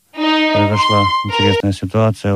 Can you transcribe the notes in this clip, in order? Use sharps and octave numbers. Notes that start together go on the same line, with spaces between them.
D#4
C6
A#4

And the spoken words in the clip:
произошла интересная ситуация.